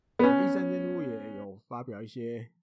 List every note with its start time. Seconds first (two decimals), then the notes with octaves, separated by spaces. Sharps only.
0.19 B3
0.24 C#4